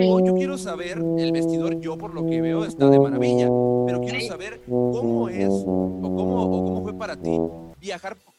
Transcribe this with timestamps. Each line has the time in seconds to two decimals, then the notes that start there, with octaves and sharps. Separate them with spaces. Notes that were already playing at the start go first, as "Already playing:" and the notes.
Already playing: F#3
0.91 E3
2.18 E3
2.80 C#3
3.12 B2
4.70 B2
5.01 A#2
5.33 G2
5.65 F#2
5.97 F#2
7.23 E2